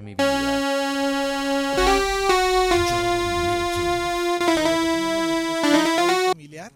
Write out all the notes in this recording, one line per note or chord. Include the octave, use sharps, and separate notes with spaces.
C#4
F#4
G4
F#4
F4
F4
E4
D#4
E4
D4
D#4
E4
F4
F#4